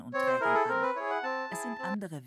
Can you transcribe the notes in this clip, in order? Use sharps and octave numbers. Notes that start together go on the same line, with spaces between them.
C4 C#5
C5
E4 G#4 A#4
A4
C4 A#4
B4
E4 G#4 C#5
F#5
C4 A5
E4 G#4
C4